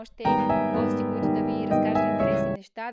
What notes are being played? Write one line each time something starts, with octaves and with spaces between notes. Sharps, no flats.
G#2 D#3 G3 B3 G5 A#5
E5 G#5
G#2 D#3 G3 B3
G#2 D#3 G3 B3
G#2 D#3 G3 B3 D#5 G5
E5 G#5
C#2 C#3 E3 G3 C#5 E5